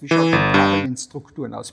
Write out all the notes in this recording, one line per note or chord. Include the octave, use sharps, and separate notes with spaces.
E3
G1
G2